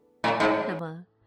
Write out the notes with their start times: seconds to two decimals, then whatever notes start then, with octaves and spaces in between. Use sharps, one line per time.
0.24 A2
0.40 G#2